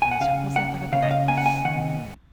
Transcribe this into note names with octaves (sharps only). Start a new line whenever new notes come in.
G#5
F#5
C#3 F5
A#3 F#5
C#3 F5
D#5
F5
A#3 G#5
F#5
G#5
D#3 F#5